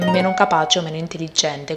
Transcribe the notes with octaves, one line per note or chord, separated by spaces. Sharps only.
D#5
A#5
C5
F#5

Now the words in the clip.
meno capace o meno intelligente.